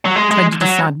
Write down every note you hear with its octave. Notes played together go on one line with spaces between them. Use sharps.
F#3
G#3
G#3
F#3